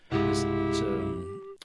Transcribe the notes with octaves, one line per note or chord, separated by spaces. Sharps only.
B1 G2 C3 G#3 E4 F4 G4 F#5